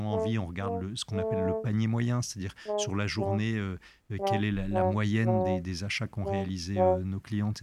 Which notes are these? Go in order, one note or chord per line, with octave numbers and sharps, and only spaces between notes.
A3
A#3
A3
G#3
G3
G3
F#3
F#3
G3
F#3